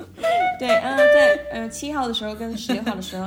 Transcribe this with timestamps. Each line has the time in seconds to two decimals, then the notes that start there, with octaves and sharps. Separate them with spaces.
0.23 E5
0.31 F5
0.40 F#5
0.69 E5
0.98 D5